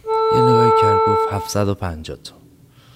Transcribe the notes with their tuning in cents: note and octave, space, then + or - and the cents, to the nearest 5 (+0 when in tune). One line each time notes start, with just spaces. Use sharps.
A4 +15